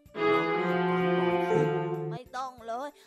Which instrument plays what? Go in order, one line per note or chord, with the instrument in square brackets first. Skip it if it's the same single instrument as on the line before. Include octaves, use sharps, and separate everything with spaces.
[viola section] E3 G#4
[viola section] F3 [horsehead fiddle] F4 F#4
[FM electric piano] D#3 A4